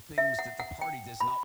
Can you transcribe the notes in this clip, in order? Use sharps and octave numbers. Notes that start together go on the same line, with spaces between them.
E5
F#5
F#5
G5
B5